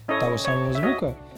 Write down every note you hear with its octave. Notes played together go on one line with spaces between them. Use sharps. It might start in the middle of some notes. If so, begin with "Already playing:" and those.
C#4 E4 A4 C#5 D#5
C#5
E5
F#4 C#5 D#5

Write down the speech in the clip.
того самого звука,